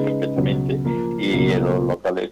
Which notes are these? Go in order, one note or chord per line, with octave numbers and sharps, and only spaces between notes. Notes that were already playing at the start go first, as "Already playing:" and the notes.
Already playing: C#3 G#3 D#4 G#4 B4
C#2 B2 F#3 C#4
F3 A#3 F4 A#4
C#2 B2 F#3 A#3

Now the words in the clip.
perfectamente y en los locales